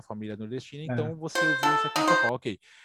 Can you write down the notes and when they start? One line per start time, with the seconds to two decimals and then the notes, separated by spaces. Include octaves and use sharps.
1.35 C5
1.63 A4
1.96 D#4
2.08 C5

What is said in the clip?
família é nordestina, é. então você ouviu isso aqui em São Paulo, ok.